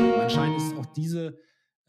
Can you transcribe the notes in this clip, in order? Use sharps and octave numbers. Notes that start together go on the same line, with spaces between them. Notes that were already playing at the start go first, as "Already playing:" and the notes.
Already playing: A#3 F#4
D#3